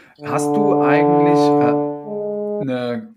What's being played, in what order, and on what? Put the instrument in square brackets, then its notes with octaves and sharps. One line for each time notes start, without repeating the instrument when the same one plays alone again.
[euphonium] D3
G#3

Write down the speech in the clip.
Hast du eigentlich äh, einen